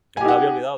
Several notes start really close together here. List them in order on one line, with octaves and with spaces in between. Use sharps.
G#5 G4 D#4 F#5